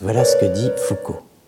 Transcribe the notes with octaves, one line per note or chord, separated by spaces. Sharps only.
A#4 B4 C#5 D5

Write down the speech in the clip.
Voilà ce que dit Foucault.